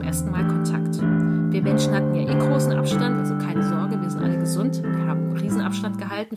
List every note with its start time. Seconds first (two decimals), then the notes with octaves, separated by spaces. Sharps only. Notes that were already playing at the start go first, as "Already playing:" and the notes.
Already playing: E2 D3 C4
0.35 E3 A3 D4 G4
0.99 E3 A3 D4 G4
1.63 D3 A3 D4 G4 C5
2.27 D3 A3 D4 G4 C5
2.91 D3 G3 E4 A4
3.55 D3 G3 E4 A4
4.19 E3 G3 C4 A4
4.84 E3 G3 C4 A4
5.48 A2 G3 E4